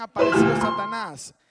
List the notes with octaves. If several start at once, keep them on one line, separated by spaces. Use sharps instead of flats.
E4 B4 C6 E7
D2 A#2 G4 G#5 F6
C6